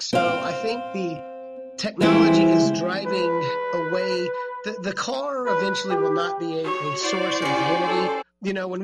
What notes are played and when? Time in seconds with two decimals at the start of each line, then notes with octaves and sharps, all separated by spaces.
0.13 C4 F5
2.01 E3 G3 G#3 C4 E4
3.07 B4
5.46 B4
5.90 G4
6.64 F#4 C#5
7.02 E4 F#4 C5 D5
7.42 C#4 G4
7.82 A4 C5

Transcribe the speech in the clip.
So I think the technology is driving away. The the car eventually will not be a, a source of vanity you know, when